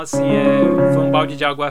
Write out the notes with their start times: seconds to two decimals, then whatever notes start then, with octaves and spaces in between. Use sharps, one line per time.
0.13 C#3
0.30 G#3
0.46 C#4
0.62 F3
0.78 C#3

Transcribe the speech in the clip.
assim, é, foi um balde de água